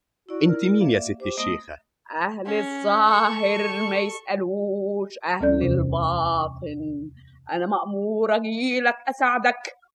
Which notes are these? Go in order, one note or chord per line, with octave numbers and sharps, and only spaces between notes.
E4 F#4 D5
A#4
A#3 D5 E5
G4 C5
A3 B3 D#5
C#4
A4 C#6
D2 G3 C#4 A4 D5 G6
E2 C3 E3 C5